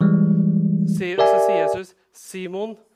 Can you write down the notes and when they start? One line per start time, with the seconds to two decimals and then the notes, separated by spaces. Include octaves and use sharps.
0.01 E3 G3 G#3
1.18 G4 A#4 D5 E5 G#5